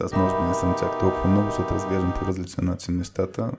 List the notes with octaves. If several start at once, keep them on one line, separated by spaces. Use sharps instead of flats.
B2 D#4 G4 A#4 E5 B5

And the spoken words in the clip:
Аз може би не съм чак толкова много, защото разглеждам по различен начин нещата.